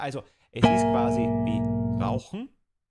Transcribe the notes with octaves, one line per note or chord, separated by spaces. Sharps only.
B1 G#2 A#3 A#4 E5 G#5